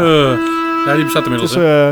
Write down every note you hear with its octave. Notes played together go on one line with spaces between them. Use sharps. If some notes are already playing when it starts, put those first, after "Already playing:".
E4 E6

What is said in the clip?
Ja. ja, die bestaat Het inmiddels. is hè?